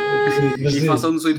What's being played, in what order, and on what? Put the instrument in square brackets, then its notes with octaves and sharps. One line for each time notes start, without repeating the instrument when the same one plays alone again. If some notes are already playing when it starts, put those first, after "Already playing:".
Already playing: [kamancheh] G#4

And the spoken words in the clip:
De, mas inflação dos 8%.